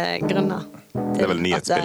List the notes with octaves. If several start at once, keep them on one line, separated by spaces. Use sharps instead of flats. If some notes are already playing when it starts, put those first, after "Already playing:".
D#3 G#3 D4
B2 G#3 B3 D4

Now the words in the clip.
grunner. Det er vel nyhetsbildet det...